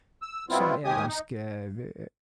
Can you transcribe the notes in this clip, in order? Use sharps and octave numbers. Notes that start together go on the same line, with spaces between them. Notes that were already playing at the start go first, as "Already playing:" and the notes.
E6
B2 G3 B3 C4 E4 F4
D#2 D#3 G#3 G4 G#5 D#6
D#4